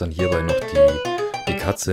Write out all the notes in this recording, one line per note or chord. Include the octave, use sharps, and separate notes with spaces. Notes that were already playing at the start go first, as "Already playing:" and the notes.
C#5
E3
C4
A3
C#4
B4
F4
G#4
G5
G3
D4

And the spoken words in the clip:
dann hierbei noch die, die Katze